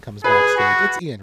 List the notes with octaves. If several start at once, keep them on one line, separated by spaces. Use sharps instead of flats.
G#4 B4
F#4